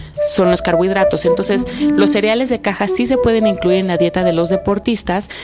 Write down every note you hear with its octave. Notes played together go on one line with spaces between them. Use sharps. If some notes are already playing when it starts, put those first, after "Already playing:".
D5
E5
E5
D5
B4
B3
D4
F#4
B4
E5
D5
D5
E5
D5